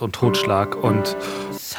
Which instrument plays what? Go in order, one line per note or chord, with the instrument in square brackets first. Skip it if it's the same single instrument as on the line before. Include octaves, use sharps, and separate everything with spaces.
[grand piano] C3 G3 D4 C6
C3 G3 D4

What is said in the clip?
und Totschlag und. Das